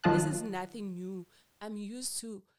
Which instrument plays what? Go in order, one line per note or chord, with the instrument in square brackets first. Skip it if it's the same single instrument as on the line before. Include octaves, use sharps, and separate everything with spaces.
[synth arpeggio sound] D#3 F#3 F4 D#5 A5 F#6